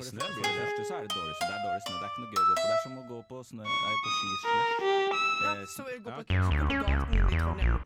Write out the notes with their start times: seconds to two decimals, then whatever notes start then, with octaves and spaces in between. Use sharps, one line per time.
0.20 C#5
0.44 G#4
1.10 D#5
1.41 F5
1.86 D5
2.36 E6
2.57 E5
3.66 C#6
4.05 D#6
4.45 A#4
4.82 G4
5.14 E6
6.30 F#2
6.51 D2
6.70 C#4
6.87 C#2
7.12 F#1
7.32 E2
7.61 A#1